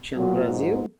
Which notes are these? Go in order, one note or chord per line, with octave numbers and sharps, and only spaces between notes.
A#2 F#3
G#2